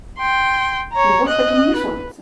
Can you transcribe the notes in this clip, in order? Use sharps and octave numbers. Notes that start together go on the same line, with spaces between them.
G5 C6
C#5 A#5
D#5 F#6
B4